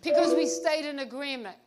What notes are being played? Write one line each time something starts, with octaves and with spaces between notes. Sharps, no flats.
D5
E5
E4
F4
B4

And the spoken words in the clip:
because we stayed in agreement.